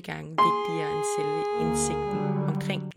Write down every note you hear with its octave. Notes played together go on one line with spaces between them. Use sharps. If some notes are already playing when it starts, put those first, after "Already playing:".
G#4 C6
D2 A#3
D3 F#3 G3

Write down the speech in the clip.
gange vigtigere end selve indsigten omkring